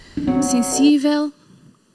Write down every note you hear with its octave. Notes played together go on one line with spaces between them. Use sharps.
D4
F#3 C4
D3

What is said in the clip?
sensível